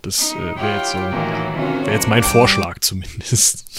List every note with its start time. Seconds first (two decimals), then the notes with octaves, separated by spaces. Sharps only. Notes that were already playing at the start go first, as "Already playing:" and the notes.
0.18 D#4
0.57 E4 F4 G4 C#5 G5
1.09 A2 D#3 E3 F#3 A#3
1.55 C3 D#3 C#4 F4 F#4
1.88 F#3 A#3 D4
2.21 G#2 G3 G5 D6